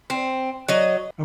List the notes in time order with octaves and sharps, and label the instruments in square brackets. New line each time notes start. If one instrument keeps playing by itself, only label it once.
[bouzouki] C4
F#3 D#5